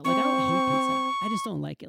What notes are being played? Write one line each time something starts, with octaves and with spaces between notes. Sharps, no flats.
C4 C#6